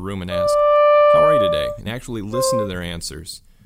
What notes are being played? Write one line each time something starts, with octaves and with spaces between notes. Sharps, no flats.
D5
C5